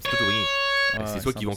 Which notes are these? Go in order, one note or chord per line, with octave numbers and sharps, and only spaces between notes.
C#5